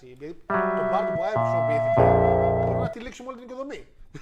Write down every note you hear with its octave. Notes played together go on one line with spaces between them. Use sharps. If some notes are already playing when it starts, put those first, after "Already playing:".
F#3 G3 E5
A#2
A#1 F2 A#2